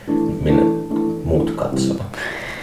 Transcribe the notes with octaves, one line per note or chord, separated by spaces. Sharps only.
E3 A3 D4
E3 A3 D4
E3 A3 D4
E3 A3 D4
C3 E3 G3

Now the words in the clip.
minne muut katsoo?